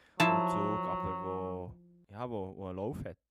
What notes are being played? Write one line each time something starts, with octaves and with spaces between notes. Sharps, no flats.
F3 F#3 E4 A5